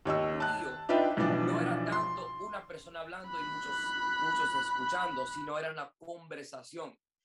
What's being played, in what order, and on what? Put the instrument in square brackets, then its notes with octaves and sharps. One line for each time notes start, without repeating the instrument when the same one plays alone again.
[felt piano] D#2 C#5 D#5 E6
A5 F#6
D4 D#4 F4 B4 E5 G5
B1 E3 F3 D4 D5
C6
[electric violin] B5 F#6